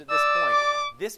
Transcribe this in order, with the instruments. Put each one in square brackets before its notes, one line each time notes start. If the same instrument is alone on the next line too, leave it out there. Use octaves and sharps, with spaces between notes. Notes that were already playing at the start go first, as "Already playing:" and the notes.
[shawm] D5 [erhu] E6
[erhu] D6